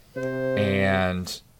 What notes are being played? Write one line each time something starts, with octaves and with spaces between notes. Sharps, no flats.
C3 C5